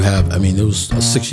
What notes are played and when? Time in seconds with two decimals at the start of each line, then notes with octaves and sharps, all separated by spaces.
0.17 F2 C#3
0.91 A#2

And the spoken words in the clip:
have. I mean, it was a six